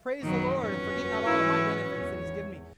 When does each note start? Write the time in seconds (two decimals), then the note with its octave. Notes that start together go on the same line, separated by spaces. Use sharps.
0.22 A#1 F#2 D#3 F#3
0.62 G1 F2 F#3 C#4 F#4 B4
1.26 G#2 E3 E4
1.91 G#1 E2 C#5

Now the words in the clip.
Praise the Lord and forget not all of my benefits that he's given me.